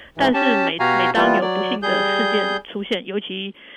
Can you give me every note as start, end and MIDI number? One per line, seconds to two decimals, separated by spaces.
0.18 0.29 44
0.18 0.29 52
0.34 0.68 61
0.34 0.68 67
0.34 0.68 81
0.80 1.10 47
0.80 1.10 66
0.80 1.10 67
0.80 1.10 77
0.80 1.10 80
0.80 1.10 82
1.15 1.39 52
1.15 1.39 55
1.15 1.39 59
1.15 1.39 65
1.41 1.75 54
1.41 1.75 74
1.82 2.57 55
1.82 2.57 68
1.82 2.57 91